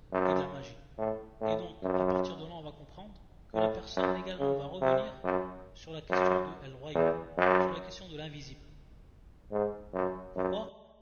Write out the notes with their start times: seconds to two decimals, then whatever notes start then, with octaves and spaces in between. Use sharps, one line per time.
0.13 F#2
0.98 A2
1.41 A2
1.83 F#2
3.54 A2
3.97 F#2
4.39 C#3
4.81 C3
5.24 F#2
6.10 F#2
6.95 E2
7.37 F#2
9.51 G#2
9.93 F#2
10.36 F#2